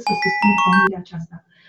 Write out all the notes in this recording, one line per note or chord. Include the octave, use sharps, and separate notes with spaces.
G#5
B6
A#5
C#6
G6